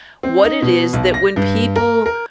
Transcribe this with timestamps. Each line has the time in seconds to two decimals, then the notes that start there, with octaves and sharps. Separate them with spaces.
0.23 C4
0.44 D#4
0.62 B2
0.93 B1
1.14 A#6
1.36 G2
1.76 A#4
2.06 A#4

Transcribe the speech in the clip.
what it is that when people